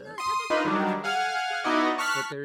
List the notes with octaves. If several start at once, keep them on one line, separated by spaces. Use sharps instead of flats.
C6 D#6
D4 D#4 F4 B4 D#5
D#3 F#3 G3 D4
F5 F#5 G#5 F6
B3 D#4 E4 F#4 D5 D#5
A5 C#6 F6 F#6 B6